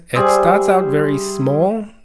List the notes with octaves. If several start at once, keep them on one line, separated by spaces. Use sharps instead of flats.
G3 G#4 C5 E5